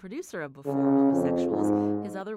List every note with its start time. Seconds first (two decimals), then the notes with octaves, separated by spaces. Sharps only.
0.66 C#3
1.13 F2
1.50 G#2